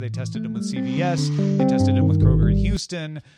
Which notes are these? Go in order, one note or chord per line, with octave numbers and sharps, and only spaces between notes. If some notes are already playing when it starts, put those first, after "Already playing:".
Already playing: A2
E3
A3
G3
C4
D3
D3
G3
C4
G2
D#3
G#1
G3